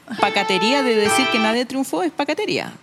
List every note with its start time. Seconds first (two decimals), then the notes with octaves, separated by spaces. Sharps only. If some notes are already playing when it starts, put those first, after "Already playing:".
0.19 A4
1.06 E4 G4 G5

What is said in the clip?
pacatería de decir que nadie triunfó es pacatería.